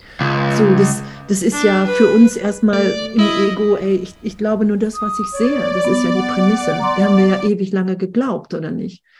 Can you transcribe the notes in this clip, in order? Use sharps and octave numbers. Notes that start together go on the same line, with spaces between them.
C#2
D4
B4
A3 D5
E4 D#5
D#6
C#5 D5
B3
F#5
A#5 C6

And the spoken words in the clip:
So, das, das ist ja für uns erstmal im Ego, ey, ich, ich glaube nur das, was ich sehe. Das ist ja die Prämisse. Da haben wir ja ewig lange geglaubt, oder nicht?